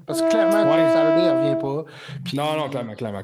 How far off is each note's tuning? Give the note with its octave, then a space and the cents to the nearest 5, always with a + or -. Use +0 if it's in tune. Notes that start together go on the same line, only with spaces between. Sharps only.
E4 -10